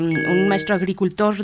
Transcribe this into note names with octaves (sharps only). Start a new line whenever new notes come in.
D#3 G#6 C#7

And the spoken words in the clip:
un maestro agricultor